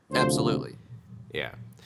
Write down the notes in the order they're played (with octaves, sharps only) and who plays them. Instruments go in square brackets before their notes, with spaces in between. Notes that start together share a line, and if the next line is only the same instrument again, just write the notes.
[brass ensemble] D2 C3 F3 C5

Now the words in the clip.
Absolutely. Yeah.